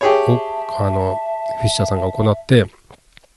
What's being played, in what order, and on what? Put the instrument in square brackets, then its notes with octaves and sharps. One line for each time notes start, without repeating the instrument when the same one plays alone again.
[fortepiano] G4 G#4 C#5 [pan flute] E5 [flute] A5